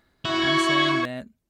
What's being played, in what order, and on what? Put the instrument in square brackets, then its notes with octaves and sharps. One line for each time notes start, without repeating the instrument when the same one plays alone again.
[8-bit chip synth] E4 [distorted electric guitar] F#4 [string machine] C#6 G#6